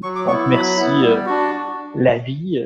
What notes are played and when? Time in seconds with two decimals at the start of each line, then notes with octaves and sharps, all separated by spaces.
0.03 F#3 C#6
0.15 D6
0.28 B3 E4 C#6
0.52 F#3 B5
0.77 B3 E4
1.01 G3
1.26 D4 F#4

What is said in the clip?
donc merci euh, la vie.